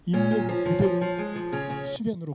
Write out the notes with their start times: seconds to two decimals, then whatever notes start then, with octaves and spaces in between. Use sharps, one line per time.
0.13 A#2 C#4
0.31 A#2
0.49 F3
0.66 F3
0.83 F3
1.01 F3
1.19 G#3
1.36 F3
1.52 C#3 C#4
1.70 C#3